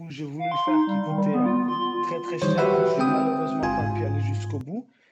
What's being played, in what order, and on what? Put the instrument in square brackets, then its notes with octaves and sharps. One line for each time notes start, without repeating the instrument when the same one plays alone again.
[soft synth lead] F5
C6
D#4
G3
D#3
G3
B3
F4
C6
F4
[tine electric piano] D#3 E3 G3 C5 C#5
F#4 G4 B4 E5 F#5
G#3 C4 E5 G5 D#6
G1 F4 G#5
G#2